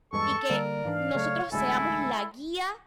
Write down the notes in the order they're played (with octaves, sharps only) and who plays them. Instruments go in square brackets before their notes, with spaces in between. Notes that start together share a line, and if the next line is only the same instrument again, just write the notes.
[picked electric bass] E2 G2 G#3 [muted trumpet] A4 [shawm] C#6
[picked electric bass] D3 G3 A#3 [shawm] A#4 [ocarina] D5
[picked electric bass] G#2 E3 D4 [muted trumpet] F5
[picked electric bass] C#3 F#3 A3 [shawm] C#5
[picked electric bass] A1 D2 G#3 [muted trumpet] E4 [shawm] A4 [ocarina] G#5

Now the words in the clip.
y que nosotros seamos la guía